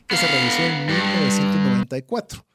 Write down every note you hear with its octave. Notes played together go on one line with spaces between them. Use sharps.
B3 F5
G2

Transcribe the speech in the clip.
que se realizó en 1994.